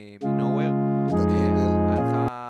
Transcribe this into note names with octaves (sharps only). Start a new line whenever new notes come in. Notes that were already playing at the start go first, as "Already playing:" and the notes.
C#3 G#3 F4
F2 F3 G#3 D#4 G#4
A#2 C#4 F4 G#4